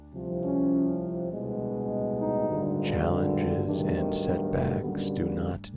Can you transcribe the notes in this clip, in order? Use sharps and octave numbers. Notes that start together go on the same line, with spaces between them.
C2 C3 F3
C#4
C2 B2 G#3
D#4
G#1 G2 D3
G2 D#3 F#3 A3 D4
C4
B3
B3
F#2 D3 G3 A#3 B3
B3